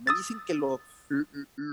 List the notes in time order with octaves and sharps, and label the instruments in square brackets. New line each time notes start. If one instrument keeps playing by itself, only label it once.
[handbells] D#6 E6 A6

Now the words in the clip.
Me dicen que lo,